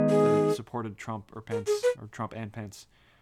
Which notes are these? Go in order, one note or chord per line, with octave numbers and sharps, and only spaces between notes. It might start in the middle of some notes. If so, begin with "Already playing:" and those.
Already playing: D#3 G#3 B3 D#4
G#4
A#4
G#4
B4